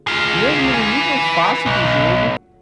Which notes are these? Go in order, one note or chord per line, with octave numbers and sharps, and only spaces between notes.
F4 G#4
B4 G#5
B1